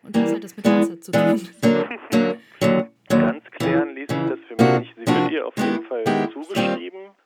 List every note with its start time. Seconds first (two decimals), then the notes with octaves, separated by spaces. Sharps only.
0.14 E3 G3 A#3
0.64 E3 G#3 B3 D4
1.13 E3 G#3 B3 D4
1.62 D3 F#3 A#3 D4
2.12 D3 F#3 A#3 D4
2.61 D#2 D3 F#3
3.10 D#2 D3 F#3
3.60 F2 C#3 E3
4.09 F2 C#3 E3
4.59 C3 F3 A#3 D4 F#4
5.07 C3 F3 A#3 D4 F#4
5.57 D#3 G#3 B3 E4 G4
6.06 D#3 G#3 B3 E4 G4
6.55 D#2 D#3 G3 C4 F4